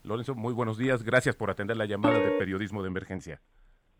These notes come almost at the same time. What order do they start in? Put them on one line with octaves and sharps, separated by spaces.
D4 C#5 A#4 B4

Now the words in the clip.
Lorenzo, muy buenos días. Gracias por atender la llamada de periodismo de emergencia.